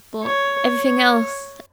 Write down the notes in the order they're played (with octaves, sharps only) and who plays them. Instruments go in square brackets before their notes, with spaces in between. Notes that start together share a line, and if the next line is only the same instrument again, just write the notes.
[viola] C#5
C#5